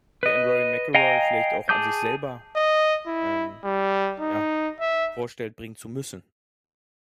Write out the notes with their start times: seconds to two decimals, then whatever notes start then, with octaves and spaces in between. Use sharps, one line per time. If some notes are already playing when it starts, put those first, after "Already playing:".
0.23 B4 D#5
0.95 D#5 F5 G5 G#5 A#5
1.69 G#4 A5 D6 D#6 G6
2.56 D#5
3.07 E4
3.64 G3
4.20 D#4
4.80 E5